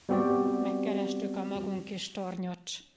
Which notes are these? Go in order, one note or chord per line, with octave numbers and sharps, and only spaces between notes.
G3 B3 C4 F#4 G4 D5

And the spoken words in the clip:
Megkerestük a magunk kis tornyocs,